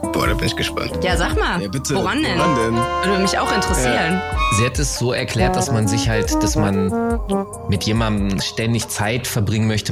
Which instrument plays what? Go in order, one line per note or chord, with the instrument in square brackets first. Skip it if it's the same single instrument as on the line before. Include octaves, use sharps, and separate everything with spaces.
[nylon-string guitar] E4
E2
D#4
[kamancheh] A#3 C5
F4 C5
F#4 A#4
A4 F#5
C#6 D#6
[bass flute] F#3
C#3
C#4
A#4
D#4
D#3
A4
A#3
G3